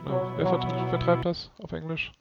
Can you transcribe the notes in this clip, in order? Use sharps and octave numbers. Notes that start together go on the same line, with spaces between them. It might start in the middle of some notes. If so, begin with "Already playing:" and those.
Already playing: B2 B3 E4
F#3
F#3
F#3